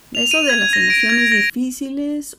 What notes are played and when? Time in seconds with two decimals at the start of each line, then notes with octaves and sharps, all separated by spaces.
0.15 F7
0.31 D#7
0.49 G#6
0.73 A#6
0.90 D7
1.09 G#6
1.32 A#6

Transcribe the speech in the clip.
eso de las emociones difíciles